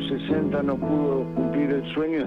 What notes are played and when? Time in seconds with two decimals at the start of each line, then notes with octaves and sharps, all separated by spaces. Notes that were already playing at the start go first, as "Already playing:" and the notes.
Already playing: C#3 E3 G#3 C#4
0.28 F#2 C#3 E3 G#3 C#4
0.82 E3 B3 E4 A4
1.36 E3 B3 E4 A4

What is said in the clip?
60 no pudo cumplir el sueño